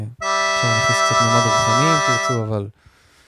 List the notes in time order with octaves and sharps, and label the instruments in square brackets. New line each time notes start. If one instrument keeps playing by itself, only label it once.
[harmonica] G3 E5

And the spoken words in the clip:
עכשיו אני נכניס קצת ממד רוחני אם תרצו, אבל